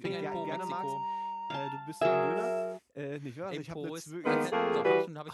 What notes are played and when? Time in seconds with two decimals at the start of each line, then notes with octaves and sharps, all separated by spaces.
0.05 G3
0.29 A#5
1.50 F5 A5
2.01 F#3 G#4 A#4 E5
4.25 D#3 G#3 A#3 B3 B4
4.52 F2 A3 A#3 G#4
4.84 E3 G3 F#4 B4